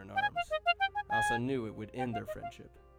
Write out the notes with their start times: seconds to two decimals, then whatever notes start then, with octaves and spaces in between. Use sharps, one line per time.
0.16 G5
0.22 G#5
0.36 F5
0.51 D#5
0.66 F5
0.80 G5
0.95 G#5
1.10 G#5
1.99 G5
2.13 F5
2.27 D#5
2.42 F5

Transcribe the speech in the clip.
in arms. Asa knew it would end their friendship,